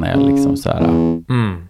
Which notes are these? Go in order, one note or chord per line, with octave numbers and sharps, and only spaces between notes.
C#3
E2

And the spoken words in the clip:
när jag liksom så här, Mm,